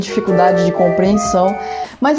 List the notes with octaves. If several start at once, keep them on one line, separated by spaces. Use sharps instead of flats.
F#4 A#4
G4 A4 D5
G4 D#5 E5 G5
F5 D#6
A4 F#5 G5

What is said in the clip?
dificuldade de compreensão, mas